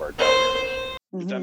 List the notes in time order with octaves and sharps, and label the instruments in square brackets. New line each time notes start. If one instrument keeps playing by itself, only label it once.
[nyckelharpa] C5